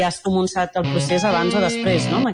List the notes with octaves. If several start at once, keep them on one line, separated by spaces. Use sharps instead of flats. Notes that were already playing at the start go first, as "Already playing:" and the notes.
C#3
G#5
A#3
B1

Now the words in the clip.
has començat el procés abans o després, no?, amb